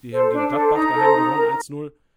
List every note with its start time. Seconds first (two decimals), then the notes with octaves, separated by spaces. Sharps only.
0.11 A4 C5
0.32 D4
0.52 A4 C5
0.73 D#4 A#5
0.93 A4 C5
1.13 D#4
1.33 A#4